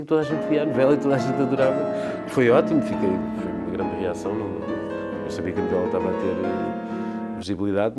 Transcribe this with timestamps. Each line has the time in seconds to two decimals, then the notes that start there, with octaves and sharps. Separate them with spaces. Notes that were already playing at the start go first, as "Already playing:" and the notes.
0.22 D5
0.30 A#1 A#2 F3 G#3 C#4 D#5
0.74 A#1 A#2 F3 G#3 C#4
1.10 F5
1.18 A#1 A#2 F3 G#3 C#4 E5
1.57 D#5
1.62 A#1 A#2 F3 G#3 C#4 E5
2.06 B1 A2 F#3 A3 D4
2.49 B1 A2 F#3 A3 D4 D#5
2.71 E5
2.93 B1 A2 F#3 A3 D4 A5
3.37 B1 A2 F#3 A3 D4
3.80 G2 E3 G#3 B3 D#4 G#5
4.24 G2 E3 G#3 B3 D#4
4.62 C#5
4.68 G2 E3 G#3 B3 D#4 D5
4.90 C5
5.12 G2 E3 G#3 B3 D#4
5.56 A2 F#3 A#3 G#4
5.71 A4
5.85 A#4
6.00 A2 F#3 A#3 B4
6.13 C#5
6.22 C5
6.43 A2 F#3 A#3 F5
6.88 A2 F#3 A#3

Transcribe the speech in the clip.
que toda a gente via a novela e toda a gente adorava. Foi ótimo, fiquei, foi uma grande reação. Não, não, eu sabia que a novela estava a ter uh, visibilidade,